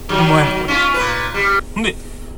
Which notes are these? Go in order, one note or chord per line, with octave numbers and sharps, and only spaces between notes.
D#3 F#3
C#4 F4
A#2 B4
G3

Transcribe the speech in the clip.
らん。前の子行って。ほんで、